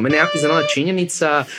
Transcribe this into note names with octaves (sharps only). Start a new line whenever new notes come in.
D5